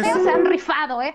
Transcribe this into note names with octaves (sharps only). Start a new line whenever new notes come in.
E4
F#4
B4
F#4